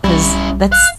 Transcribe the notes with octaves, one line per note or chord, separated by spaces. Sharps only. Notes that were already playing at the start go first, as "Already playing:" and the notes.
B1 G3 C#4 E4
F5 F#6